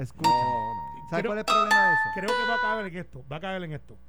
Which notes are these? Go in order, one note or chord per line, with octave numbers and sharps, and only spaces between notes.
A#5
E5 D#6
A5
B4